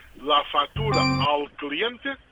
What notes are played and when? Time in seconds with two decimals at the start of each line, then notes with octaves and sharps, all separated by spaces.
0.76 F#1
0.92 C4 D6 D7